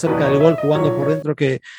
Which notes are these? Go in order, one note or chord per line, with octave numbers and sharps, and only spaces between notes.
F#1 E2 B2 F#3 B4
C#5
E5
D#5
B1 A#2 F#3 C#5
C#5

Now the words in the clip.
cerca del gol, jugando por dentro que,